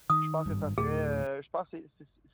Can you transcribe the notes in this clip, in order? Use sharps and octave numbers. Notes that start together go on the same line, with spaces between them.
D#3 D#6
G#1 G2
D2 A2 G#4